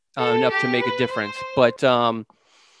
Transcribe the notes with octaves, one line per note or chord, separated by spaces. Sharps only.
A4
G4
B4
C5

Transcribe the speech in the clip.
uh, enough to make a difference. But um,